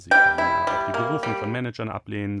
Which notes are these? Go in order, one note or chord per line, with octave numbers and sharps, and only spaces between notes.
G3 G5
E4
G3
A#3
G3